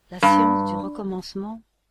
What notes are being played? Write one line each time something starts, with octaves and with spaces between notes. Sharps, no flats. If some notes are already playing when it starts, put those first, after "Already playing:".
G2